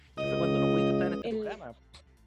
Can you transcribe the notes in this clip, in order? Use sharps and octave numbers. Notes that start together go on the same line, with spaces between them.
C#2 D#5